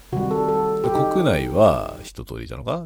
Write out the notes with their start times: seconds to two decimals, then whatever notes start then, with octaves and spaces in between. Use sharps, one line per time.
0.12 C3 D#3 G3 F#4
0.31 A4
0.49 A4
0.84 G4
0.95 D#4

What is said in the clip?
ら。国内は一通りいたのか？